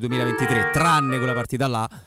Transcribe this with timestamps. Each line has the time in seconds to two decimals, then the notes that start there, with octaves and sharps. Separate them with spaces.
0.10 D#4 E4 G4 A4
0.38 D3 D#3 A#3
0.77 D#6
1.09 A#4 D5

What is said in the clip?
2023, tranne quella partita là,